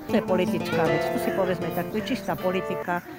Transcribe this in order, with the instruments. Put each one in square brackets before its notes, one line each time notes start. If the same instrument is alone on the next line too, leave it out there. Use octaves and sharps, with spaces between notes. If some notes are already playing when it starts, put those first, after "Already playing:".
Already playing: [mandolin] D4 G4
[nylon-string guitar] A3
A3
G3
F3
E3
[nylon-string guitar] F3 [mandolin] A#3 F4 A4 E5
[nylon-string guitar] F3
G3
[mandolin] A3 D4 A4 D5